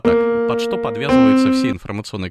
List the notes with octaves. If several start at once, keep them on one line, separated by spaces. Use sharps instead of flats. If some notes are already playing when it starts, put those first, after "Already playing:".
A#3
C4